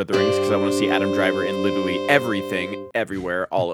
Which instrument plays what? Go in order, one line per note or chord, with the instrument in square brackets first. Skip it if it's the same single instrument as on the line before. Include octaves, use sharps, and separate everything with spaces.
[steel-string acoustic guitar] G2 D4 D5 [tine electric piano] G4 [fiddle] C5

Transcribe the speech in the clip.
of the Rings because I want to see Adam Driver in literally everything, everywhere, all